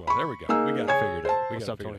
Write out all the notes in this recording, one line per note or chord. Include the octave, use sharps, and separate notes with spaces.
B5 C#6
A#3 D#4 G#4 E6
G#4 C#5 G#5 G#6
C5 A5